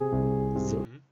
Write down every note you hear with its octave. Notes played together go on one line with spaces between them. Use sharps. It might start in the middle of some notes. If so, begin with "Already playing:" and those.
Already playing: C3 G#4
C2
C3